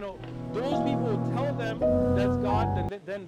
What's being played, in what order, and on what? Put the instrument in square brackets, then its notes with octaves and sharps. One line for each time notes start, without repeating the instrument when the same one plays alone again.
[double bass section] B2 E3 C#4
[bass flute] A#3 [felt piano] D#5 F5 G#5
[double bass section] F1 F#2 C3 [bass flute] B3 [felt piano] B4 D#5
[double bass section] G1 C#2 G2 [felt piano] F#5 G#5 A#5